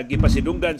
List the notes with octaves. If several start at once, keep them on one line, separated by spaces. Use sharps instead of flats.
G#2
G#3
A#3
C4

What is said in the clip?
gipasidunggan